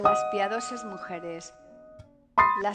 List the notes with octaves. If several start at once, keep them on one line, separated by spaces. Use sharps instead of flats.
D#5 F#5 D#6
B5 C6 D#6 A6 C7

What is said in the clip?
las piadosas mujeres. La